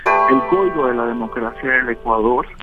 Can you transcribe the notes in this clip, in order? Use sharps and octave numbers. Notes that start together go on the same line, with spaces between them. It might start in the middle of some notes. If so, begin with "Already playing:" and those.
A3 G4 B4 D5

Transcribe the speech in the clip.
el código de la democracia del Ecuador